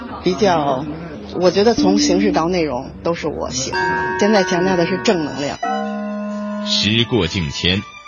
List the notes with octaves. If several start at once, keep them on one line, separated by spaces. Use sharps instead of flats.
D4
F#4 A#5 G6 G#6
F#6
G#3 C#4 A#4 F5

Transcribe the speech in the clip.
比较，我觉得从形式到内容都是我喜欢的。现在强调的是正能量。时过境迁，